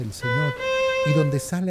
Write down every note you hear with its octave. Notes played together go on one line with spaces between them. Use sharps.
B4
C5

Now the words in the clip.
el Señor y donde sale